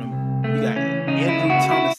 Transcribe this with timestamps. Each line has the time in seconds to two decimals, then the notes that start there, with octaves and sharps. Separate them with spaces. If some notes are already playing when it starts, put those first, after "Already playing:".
Already playing: C3
0.12 C2
0.44 C#2 A3
0.76 E3 C#4
1.07 C#3 D#4
1.29 E4
1.40 C#2
1.50 F#4
1.71 E4